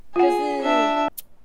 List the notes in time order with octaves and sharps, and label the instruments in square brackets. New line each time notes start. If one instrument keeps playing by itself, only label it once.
[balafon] F4 F#5 [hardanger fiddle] G#4
[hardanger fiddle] D4 E5